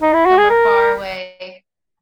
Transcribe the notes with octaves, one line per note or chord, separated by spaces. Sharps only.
D#4
E4
F#4
G#4
A#4